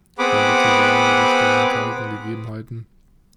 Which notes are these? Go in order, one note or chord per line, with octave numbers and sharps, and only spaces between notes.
B3 C4 G#4 F#5 B5 D6